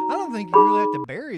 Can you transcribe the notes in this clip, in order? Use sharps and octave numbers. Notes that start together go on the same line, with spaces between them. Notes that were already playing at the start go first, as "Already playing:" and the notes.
Already playing: D#4 F#4 C#5 A#5
D#4 G#4 C#5 B5